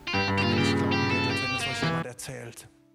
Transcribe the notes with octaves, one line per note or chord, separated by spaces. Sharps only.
F4
G2 G4
G2
G4
A#2 F4
A4
C#3 G4
G4
A4
G4
A#3
E3